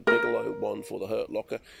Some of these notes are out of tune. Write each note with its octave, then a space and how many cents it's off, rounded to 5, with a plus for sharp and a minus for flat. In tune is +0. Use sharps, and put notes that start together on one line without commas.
A#4 +10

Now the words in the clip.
Bigelow, who won for The Hurt Locker,